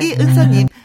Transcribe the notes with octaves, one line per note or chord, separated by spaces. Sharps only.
C3